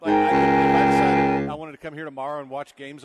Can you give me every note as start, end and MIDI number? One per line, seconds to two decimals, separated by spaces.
0.06 0.23 44
0.06 1.36 70
0.06 1.36 79
0.06 1.36 80
0.31 1.53 37